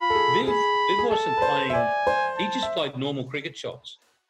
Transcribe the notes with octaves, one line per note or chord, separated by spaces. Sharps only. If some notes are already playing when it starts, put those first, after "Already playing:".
Already playing: F4 B5
A4
G#4
G#4 B5
G#4
A4 A5
B4
C5
E5
D5 G#5
C5
A5
E5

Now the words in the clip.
Viv, Viv wasn't playing, he just played normal cricket shots,